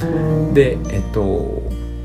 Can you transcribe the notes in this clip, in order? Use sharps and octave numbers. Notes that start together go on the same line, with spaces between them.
E3
D#3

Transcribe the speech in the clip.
でえっと